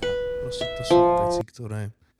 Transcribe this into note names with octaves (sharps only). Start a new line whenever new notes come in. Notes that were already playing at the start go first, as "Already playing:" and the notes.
B4
E5
F3